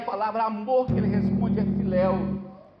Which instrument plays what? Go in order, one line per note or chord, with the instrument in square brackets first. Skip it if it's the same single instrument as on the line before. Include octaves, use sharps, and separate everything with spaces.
[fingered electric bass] D2 A#2 F#3 G3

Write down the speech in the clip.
palavra amor que ele responde é filéu.